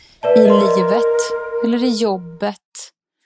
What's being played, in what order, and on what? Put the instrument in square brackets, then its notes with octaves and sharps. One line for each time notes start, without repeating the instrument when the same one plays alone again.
[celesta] B4 D5 A5 [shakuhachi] E5
[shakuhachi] A#4 [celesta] D#5 C6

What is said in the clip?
I livet, eller i jobbet,